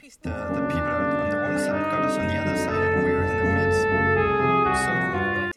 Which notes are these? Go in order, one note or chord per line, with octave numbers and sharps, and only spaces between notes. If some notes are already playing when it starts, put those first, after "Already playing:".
E2 D4
C#3 F#3 A#3 C#4
E2
C#3 F#3 A#3 C#4
G2
D3 G3 C4
G2 D#4
D3 G3 C4
F#1
F2 D3 F#3
F#1 A4
F2 D3 F#3
G1
F#2 C#3 F#3 A3
G1
F#2 C#3 F#3 A3
C2 G#4
C3 F3
C2 F#4
C3 F3
G2 F4